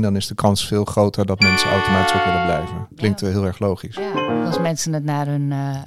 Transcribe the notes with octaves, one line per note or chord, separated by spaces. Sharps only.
D4 F#4 A4 D7
F5
G4
D3 C5 C6 D#7 F#7
A#2 D#3 A#3
C#4 G#4 B4 C5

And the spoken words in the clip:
dan is de kans veel groter dat mensen automatisch ook willen blijven. Klinkt Ja. heel erg logisch. Ja, als mensen het naar hun,